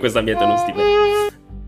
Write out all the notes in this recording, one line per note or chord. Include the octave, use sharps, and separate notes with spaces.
F4
G#4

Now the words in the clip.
questo ambiente ha uno stipendio.